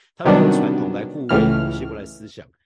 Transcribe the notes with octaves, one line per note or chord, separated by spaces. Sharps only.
C3 D#3 F#3 G3 B3 D4
C#2 A2 E3 F6